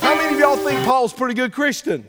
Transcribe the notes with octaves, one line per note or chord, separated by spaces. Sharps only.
D#4 G4 D5
B2